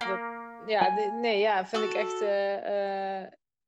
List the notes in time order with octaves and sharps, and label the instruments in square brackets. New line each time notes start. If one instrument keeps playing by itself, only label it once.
[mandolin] A#3
[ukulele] G#5
[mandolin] F#4 A4